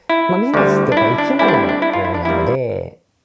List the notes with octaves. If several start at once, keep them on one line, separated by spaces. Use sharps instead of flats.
E4
D2 D3 G3
D4
E4
D4
D2 D3 G3 C4 E4
D4
E4
D4
E4
F4
E4
D4
E2 C3 G3 A#3 E4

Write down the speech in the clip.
まあ、ビジネスってやっぱ生き物なので、